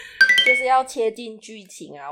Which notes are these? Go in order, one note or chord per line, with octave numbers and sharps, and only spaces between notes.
G6
B6
G7
C#7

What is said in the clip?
哦、就是要切近剧情啊！